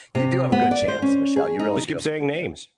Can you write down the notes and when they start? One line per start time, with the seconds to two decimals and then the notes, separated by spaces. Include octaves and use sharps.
0.15 C3
0.52 B3
0.71 D5
0.88 C5
1.02 C#4
1.36 G#4
1.59 D#4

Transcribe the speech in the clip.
You do have a good chance, Michelle. You really just keep saying names.